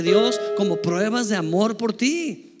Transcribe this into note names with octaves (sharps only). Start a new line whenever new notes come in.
G#4 D#5 E5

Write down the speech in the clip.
Dios como pruebas de amor por ti.